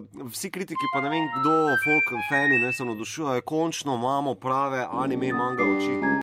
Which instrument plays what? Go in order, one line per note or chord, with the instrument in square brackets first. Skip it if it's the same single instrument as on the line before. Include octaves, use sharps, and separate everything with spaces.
[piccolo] C6
F5
A#5
E6
G6
D7
G#5
A#6
E7
[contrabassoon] F#1
[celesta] F#5 D#6 A6
[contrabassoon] G2 [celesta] D6 C7
[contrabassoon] C#2 [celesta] G#5 A#5 G#6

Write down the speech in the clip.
vsi kritiki, pa ne vem kdo, folk, fani, ne se navdušujejo, končno imamo prave anime manga oči.